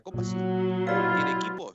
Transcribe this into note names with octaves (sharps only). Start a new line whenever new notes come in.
A#2 F#3
B2 E4 F4 G4 D5 F5